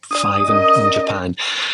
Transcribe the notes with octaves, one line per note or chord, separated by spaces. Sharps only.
D4 D5 D#6
C#4 A#4 D5 D#5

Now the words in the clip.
five in, in Japan.